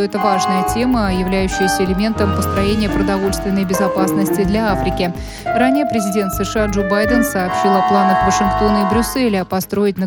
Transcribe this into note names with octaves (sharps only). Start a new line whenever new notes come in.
F#4 G#4 F#5 G5 C6
E4 G4 C#5
E1 B3 D#4
B3 D4 G5
F2 D#3 A#3 D#4
D4
E2
C5
D#3
F3
C3
F4 E5 F5
E6
G#4
D5
C#4
A3 B3 E4 F#4 A#5 C6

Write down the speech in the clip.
это важная тема, являющаяся элементом построения продовольственной безопасности для Африки. Ранее президент США Джо Байден сообщил о планах Вашингтона и Брюсселя построить на